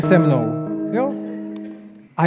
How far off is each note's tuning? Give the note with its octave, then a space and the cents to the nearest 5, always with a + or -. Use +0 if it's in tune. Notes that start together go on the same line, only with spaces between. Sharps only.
D#3 +0 E5 +0 E6 +0
G#3 +0 D#4 +40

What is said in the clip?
se mnou. Jo? A